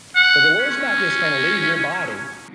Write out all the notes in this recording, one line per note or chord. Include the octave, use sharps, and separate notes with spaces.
F#5
C#4